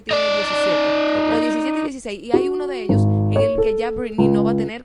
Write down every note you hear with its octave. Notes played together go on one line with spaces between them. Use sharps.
D#4 D5
F#4
G#1
C#5
A4
C#2